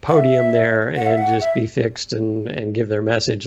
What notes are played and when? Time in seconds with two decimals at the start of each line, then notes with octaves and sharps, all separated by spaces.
0.08 F#5
0.12 E5
0.96 F#5
1.06 E5
1.18 F#5
1.41 E5